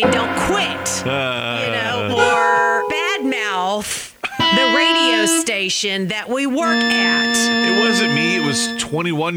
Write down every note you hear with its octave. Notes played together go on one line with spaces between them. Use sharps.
C2 F#2 C4 B4 F5
G#4 A#4 B4
E4
A#3 A6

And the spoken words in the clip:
and don't quit, you know, uh. or badmouth the radio station that we work at. It wasn't me. It was 21